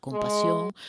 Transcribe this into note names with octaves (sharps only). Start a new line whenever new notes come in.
G#3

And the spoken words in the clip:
compasión